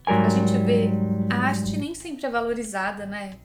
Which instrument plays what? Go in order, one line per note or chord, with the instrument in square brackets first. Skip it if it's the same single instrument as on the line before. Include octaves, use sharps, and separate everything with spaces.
[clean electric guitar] G#2 F#3 G3 A#4 G#5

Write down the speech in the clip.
a gente vê a arte nem sempre é valorizada, né?